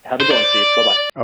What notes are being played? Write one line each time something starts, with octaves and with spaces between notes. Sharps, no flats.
C5
D5